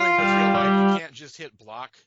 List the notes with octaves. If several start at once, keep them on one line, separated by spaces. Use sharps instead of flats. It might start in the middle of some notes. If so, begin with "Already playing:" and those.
Already playing: F4
G3
G3